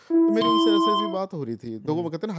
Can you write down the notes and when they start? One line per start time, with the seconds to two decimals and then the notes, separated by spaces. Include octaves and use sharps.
0.10 E4
0.41 C6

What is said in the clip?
तो मेरी उनसे ऐसी ऐसी बात हो रही थी। तो हम्म। वो कहते हैं ना